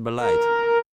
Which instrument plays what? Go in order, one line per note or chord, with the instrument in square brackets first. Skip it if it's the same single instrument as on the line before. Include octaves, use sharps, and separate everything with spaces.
[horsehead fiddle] A#4